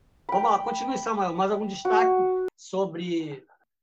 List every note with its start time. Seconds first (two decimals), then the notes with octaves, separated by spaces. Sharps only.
0.29 G5 B5
1.85 F#4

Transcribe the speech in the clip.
Vamos lá, continue, Samuel. Mais algum destaque sobre.